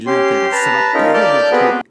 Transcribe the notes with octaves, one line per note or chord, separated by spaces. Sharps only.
C#4 G4 C6
B4 A5 A#5
C#4 D#4 F4 A4 A#4
A4 D5 A5 D6 F6 G6
B3 C4 F#4 G#4 B4